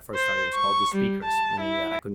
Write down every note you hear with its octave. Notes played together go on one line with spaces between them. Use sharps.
C5
C#6
G3
A5
E4